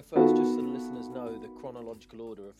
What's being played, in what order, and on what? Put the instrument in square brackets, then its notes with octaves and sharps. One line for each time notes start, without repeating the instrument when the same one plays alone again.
[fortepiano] D#3 B3 F4 F#4 A4